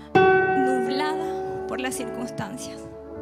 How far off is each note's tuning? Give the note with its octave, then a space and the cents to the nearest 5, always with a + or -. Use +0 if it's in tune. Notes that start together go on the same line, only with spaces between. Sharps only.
F#4 +40